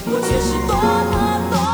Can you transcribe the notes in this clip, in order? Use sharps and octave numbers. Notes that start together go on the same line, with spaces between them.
A#2 A#4
B4
F#3 F#4 A#4
A#2
F#3
A#2 F4 G#4
F#3
A#2
F#3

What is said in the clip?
我却是多么多